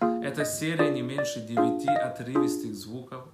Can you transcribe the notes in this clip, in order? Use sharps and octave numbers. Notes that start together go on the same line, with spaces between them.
A#3 F4 G#4 F5
D#5
D4 F4 G#4 D5
D5
D4 F4 G#4 F5
F5
D#5
D4 F4 G#4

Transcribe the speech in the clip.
это серия не меньше девяти отрывистых звуков